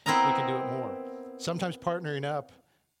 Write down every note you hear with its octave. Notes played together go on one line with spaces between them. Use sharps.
B3 C4 E4 A#4 D#5 A#5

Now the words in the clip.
we can do it more. Sometimes partnering up